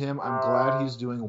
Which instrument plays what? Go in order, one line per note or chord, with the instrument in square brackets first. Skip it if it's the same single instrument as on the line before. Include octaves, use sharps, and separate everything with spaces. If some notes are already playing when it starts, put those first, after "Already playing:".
[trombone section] C3